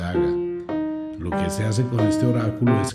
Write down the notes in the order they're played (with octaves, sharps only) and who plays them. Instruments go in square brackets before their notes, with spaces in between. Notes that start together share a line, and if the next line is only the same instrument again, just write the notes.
[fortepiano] F3
D#4
G3
D#4
C3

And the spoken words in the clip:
haga. Lo que se hace con este oráculo es